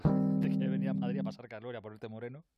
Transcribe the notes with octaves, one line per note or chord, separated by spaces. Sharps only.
D#3 G3 B3 C4